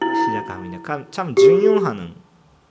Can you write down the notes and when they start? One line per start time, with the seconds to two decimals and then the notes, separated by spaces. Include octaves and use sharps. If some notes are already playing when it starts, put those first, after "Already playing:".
0.02 E4
1.37 G4